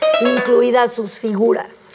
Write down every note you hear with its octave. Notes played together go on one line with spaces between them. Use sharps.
D#5
E5
C#5
B3